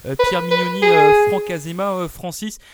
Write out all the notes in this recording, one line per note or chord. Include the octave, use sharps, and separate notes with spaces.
B4
B4
G#4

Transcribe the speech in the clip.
Pierre Mignoni, Franck Azema, Francis.